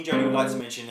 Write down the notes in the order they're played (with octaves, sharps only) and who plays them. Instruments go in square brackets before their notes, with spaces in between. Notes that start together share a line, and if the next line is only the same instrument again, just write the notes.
[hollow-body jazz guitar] C3 G#3 C4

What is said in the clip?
and Jodie would like to mention.